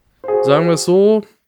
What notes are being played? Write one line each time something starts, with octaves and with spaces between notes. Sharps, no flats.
F#4 G#4 C5